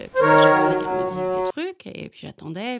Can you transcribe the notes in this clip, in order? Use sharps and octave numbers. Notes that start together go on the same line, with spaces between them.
C5
D#3 A#4 C#5
F#3
F#3
F#3